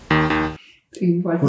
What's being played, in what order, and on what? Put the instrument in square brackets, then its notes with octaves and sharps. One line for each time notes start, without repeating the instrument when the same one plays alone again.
[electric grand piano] D#2 D#3
D#2 D#3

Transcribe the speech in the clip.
Dich- kurz.